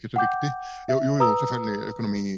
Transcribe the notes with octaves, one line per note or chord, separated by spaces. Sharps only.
F#5 G5 D6 G6
E5
B4 A#5 D#6 E6